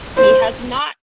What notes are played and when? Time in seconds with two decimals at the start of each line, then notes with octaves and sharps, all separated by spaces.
0.17 C5